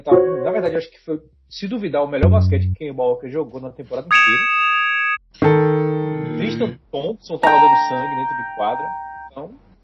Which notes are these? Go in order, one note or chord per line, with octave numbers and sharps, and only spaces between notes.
F#4 C5 C#5
F#2
D#6 G#6 C#7 D7 E7 F7
D#3 A4
G5 A#5